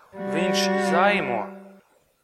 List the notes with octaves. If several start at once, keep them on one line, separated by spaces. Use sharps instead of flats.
G3 F#4